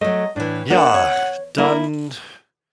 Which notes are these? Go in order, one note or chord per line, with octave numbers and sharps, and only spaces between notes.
F#3 A3 D#5
A2 E3 D4
A#3 D4 D5 F#5
C#5
A#3 D4 E4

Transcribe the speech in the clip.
ja, dann